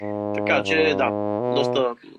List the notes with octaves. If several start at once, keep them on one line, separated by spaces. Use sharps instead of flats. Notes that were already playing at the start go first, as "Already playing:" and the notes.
Already playing: G#2
G2
G#2
B2